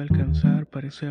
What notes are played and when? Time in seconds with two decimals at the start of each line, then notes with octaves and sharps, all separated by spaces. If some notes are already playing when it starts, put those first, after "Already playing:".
0.10 F#2 D#3 F#3
0.27 D#2
0.43 D#3 G3 B3